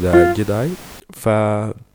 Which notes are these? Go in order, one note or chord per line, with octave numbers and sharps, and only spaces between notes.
F4